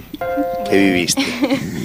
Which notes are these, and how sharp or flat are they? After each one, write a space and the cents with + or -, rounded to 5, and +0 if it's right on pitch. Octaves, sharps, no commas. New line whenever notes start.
C5 +0 F5 +0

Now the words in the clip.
¿qué viviste?